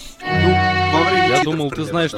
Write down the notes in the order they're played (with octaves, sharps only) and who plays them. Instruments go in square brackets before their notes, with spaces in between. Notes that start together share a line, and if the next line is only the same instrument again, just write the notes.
[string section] F#2 D#3 F#4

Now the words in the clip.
Ну, во время Я титров думал, ты примерно, знаешь да.